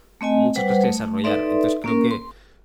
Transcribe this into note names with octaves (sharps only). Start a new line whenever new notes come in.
A3 C4 D#5 G#5
G3 B4 C5 F#5
A3
D#4 A4 B4 D5 E5 C6
A#3 C#4 A#4
C6